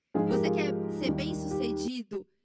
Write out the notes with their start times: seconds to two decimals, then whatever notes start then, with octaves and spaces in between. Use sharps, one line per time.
0.14 G#2 F3 G#3 F4 G#4
0.30 G4 A#4
0.45 F4 G#4
1.05 D#2 D#3 G3
1.51 G4